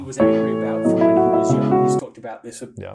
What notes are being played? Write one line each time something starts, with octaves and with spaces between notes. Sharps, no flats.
A2 E3 A3 C#5
A2 F#3 A3 D#5
E4 E5
F#4 F#5
E4 E5
C#3 G#3 B3 E4 E5
F#4 F#5